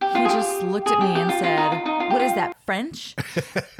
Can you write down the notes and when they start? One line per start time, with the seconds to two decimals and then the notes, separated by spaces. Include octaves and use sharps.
0.01 G4
0.15 F4
0.25 G#4
0.29 G4
0.86 G#4
1.01 G4
1.15 G4
1.29 F4
1.44 F4
1.58 D#4
1.72 F4
1.86 D#4
2.00 F4
2.10 G4
2.20 F4